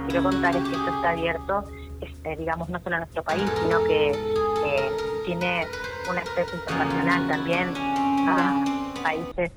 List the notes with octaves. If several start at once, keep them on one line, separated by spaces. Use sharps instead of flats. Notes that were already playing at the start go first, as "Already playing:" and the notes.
Already playing: C#3 F#3 A#3
E4
F#4
G4
G4
G#4
G#2 E3 G#3 B3 B4
A#4
A4
A#4
A4
A4
G#4
A4
A#4
A#4
B4
A#4
B4
C5
B4
A#4
A#4
E2 C#3 F3 A#3 F#4
F4
F#4
E4
D4
C#4
C4
C#4
D4
C4
B3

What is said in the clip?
quiero contar, es que esto está abierto, este, digamos, no solo a nuestro país, sino que tiene un acceso internacional también a países